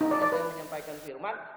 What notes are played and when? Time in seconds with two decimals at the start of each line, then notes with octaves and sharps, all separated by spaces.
0.01 D#4
0.11 D5
0.22 D5
0.32 B4